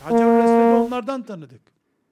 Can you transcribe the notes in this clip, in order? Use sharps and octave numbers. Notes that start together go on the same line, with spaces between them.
A#3